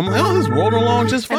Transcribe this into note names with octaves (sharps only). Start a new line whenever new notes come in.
G#2 A4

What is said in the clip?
I'm like, oh, this is rolling along just fine.